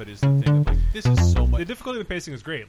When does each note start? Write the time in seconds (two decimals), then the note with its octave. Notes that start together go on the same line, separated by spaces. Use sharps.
0.23 C#3
0.46 D3
0.67 E1
1.05 B2
1.17 F2
1.36 B1